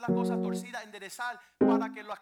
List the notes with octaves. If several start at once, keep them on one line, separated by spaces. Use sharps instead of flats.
F#3 A#3
G#3 C4